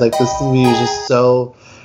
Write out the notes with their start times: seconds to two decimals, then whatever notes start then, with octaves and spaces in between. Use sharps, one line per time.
0.13 D#5 G5 B5
0.64 G#4 G5 A#5